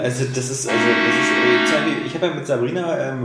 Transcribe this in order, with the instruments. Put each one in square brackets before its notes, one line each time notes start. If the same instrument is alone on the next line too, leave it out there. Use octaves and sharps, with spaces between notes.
[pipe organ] A3 A#3 C#4 D#4 F#4